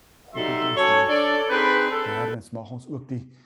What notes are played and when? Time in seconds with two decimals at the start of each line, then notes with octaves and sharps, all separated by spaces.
0.34 F#3 G3 D#4 A4 E5 C6
0.77 F#3 C#4 A4 C#5
1.09 D4 A4 D5
1.49 C4 D#4 G#4 B4
1.91 A4